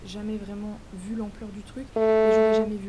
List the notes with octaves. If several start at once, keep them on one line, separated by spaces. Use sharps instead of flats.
A3